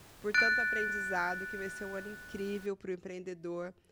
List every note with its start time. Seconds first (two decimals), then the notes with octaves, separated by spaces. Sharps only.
0.34 F#6 A6 D7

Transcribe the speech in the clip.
por tanto aprendizado, que vai ser um ano incrível para o empreendedor,